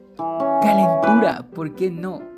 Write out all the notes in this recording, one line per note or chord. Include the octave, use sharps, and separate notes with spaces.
E3
C#4
E3
C#4
E3 B4